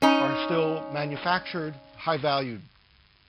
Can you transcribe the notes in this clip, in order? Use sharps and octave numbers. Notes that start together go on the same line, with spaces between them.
C#4 D#4